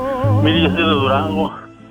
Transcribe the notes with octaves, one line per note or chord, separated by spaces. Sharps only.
G#2
F2
F#2
G2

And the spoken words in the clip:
Mire, yo soy de Durango.